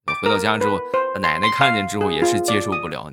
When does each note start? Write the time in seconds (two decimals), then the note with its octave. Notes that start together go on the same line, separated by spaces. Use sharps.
0.08 D6
0.26 A#4
0.61 B4
0.94 C5
1.24 C6
1.44 C6
1.61 F5
2.01 G#4
2.22 F4
2.48 D5
2.72 D#6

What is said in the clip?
回到家之后，奶奶看见之后也是接受不了。